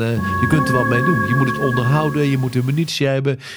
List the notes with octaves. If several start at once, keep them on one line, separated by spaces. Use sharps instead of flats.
C#2 F#2 C#6 G#6
D2 C4